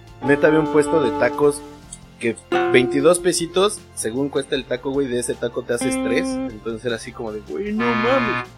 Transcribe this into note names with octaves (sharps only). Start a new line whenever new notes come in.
D4 A4
F4 C5 F#5
C4
B2 B3 F4